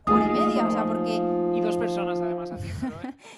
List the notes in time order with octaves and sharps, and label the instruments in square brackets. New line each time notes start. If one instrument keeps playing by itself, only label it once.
[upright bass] A3 A#3 [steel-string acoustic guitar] D#4 F4 G#4 [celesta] D#6
[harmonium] F3